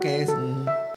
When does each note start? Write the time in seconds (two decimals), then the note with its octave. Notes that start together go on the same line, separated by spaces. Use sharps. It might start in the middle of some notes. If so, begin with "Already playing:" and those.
Already playing: F#4
0.28 A4
0.67 E5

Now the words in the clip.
Que es,